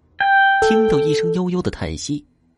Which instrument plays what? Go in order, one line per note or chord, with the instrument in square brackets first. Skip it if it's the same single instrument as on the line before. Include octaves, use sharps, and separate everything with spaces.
[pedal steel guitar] G5
[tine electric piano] A4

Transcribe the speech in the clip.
听到一声悠悠的叹息。